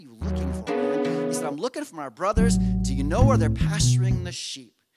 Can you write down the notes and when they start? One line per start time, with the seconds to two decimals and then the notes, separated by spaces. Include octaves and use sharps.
0.21 D#2 F#3
0.67 A#3 B3 C#4 D4 G#4
1.04 C#3 E3
2.37 A1 F#3
3.18 C2 A2
3.61 D#3
3.80 B2
4.11 F2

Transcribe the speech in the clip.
you looking for, man? He said, I'm looking for my brothers. Do you know where they're pasturing the sheep?